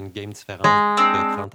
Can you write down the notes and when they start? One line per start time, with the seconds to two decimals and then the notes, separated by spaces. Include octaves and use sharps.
0.64 G#3
0.97 C4 D4